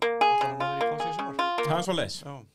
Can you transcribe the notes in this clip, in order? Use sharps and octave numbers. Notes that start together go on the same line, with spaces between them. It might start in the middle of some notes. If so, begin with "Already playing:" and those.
A#3
G#4
C#3
F4
A#3
G#4
C#3
F4
A#3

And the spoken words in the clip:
ætlar hann að vera í pási í sumar. Það er svo leis já,